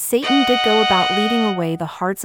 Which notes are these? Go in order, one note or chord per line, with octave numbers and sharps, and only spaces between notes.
D#5 F#5